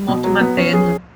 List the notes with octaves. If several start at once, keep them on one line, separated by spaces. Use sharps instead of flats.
B2
F#3
B3
C#4
G#4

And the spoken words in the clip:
morte materna